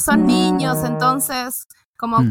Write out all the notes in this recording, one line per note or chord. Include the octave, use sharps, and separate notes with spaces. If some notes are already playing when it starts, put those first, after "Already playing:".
F#3 A3
B3
D#3